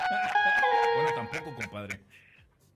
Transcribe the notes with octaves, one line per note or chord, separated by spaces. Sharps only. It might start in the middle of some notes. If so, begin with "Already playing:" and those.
Already playing: F#5
G#5
B4
A#4